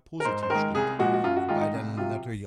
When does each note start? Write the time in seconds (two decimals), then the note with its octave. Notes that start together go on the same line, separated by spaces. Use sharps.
0.20 A#4
0.25 G#2 C5
0.43 C5
0.50 D#3 G#3 A#4
0.75 C2 G#4
0.99 A#2 F3 G#3 F#4
1.14 F#4
1.24 F#2 F4
1.36 F#4
1.48 D#3 G#3 F4
1.61 D#4
1.73 C2
1.97 C3 F#3 F4